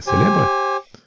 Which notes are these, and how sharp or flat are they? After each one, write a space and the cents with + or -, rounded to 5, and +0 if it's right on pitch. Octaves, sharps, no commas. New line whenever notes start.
G4 +0 C5 +35 G#5 -15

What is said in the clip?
célèbrent,